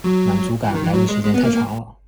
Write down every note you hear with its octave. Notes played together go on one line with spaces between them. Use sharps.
F#3
E3
D#3
E3
F#3
G#3
G#3
B3
A#3
A#3